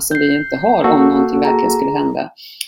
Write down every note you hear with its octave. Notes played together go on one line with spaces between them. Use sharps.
G6 C7
A#3 F#4 A4
G#4 A#5